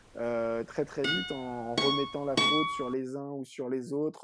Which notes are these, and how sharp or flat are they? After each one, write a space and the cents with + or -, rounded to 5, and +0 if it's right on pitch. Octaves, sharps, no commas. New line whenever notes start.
F#5 -30
C#6 -5
C#6 +30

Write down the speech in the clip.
euh, très très vite en, remettant la faute sur les uns ou sur les autres,